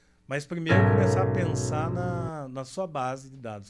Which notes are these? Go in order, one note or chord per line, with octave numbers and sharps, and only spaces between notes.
B1 G#2 C#4 A4 A#4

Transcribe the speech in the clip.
Mas primeiro começar a pensar na, na sua base de dados.